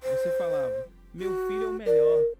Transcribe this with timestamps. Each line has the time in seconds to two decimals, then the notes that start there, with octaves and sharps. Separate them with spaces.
0.03 C5
1.20 F#4
1.86 A#4 D5